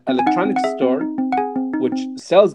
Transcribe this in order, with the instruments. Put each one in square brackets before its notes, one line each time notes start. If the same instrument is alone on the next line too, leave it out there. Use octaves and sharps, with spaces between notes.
[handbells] C4
G#5
D#4 F#5
C4
F#5
G#4 E5
C4
D#4
C4
F#5
G#4 G#5
C4
D#4
C4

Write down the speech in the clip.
electronics store, which sells